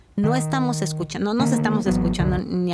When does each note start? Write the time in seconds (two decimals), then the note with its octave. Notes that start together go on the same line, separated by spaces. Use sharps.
0.24 D#3
1.39 D3 D#3 A#3
1.86 G#1 E3 F#3 B3
2.19 C2 F#2 D3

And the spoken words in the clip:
No estamos escuchando, no nos estamos escuchando ni